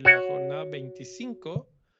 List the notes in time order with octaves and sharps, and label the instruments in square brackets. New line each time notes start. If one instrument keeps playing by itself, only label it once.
[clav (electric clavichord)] F#4 C#5 F#5